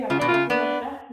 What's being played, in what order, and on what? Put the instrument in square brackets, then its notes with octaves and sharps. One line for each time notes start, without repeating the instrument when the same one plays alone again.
[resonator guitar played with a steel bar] C#3 [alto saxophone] F4
[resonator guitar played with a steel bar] B2 [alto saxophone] D4
[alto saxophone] F4
[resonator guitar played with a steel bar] C#3
[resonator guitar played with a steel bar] B3 [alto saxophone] D4